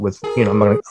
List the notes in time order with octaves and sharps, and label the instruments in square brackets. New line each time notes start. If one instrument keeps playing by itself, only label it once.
[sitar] G#4 [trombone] A#4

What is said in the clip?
with you know I'm not